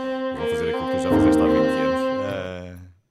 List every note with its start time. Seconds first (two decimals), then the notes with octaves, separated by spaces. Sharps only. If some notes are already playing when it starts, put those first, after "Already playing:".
Already playing: C4
0.37 A#3
0.73 C4
1.10 D#2 D#3 A#3 G4 A#4
1.47 C4